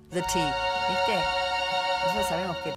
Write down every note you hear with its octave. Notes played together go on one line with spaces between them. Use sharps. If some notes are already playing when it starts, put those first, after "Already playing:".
C#5 F#5 A#5 F6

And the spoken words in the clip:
the tea. ¿Viste? Nosotros sabemos que el